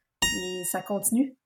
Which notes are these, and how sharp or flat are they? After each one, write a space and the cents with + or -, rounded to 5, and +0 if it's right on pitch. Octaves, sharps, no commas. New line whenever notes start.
A#5 +5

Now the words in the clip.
et ça continue.